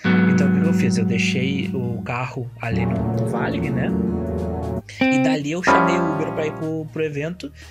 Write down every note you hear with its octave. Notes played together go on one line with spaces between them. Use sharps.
G#2 F#3 B3
E2 A#2 C#3 F#3 A3
C4
F3 G3 C#4 E4 B5 F6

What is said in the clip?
Então o que, que eu fiz? Eu deixei o carro ali no, no Valig, né? E dali eu chamei o Uber pra ir pro, pro evento,